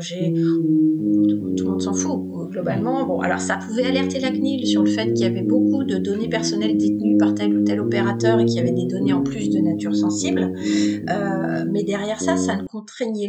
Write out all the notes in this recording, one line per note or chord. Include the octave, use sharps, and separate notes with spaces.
E3
D#3
G#2
F#2
E2
F#2
F#2
G#2
G#2
A#2
G#2
F#2
E2
G#2
G#2
G#2
A#2
A#2
B2
C#3
G#2
G#2
F#2
G#2
E2
F#2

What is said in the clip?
j'ai tout le monde s'en fout. Globalement, bon, alors ça pouvait alerter la CNIL sur le fait qu'il y avait beaucoup de données personnelles détenues par tel ou tel opérateur et qu'il y avait des données en plus de nature sensible. Euh, mais derrière ça, ça ne contraignait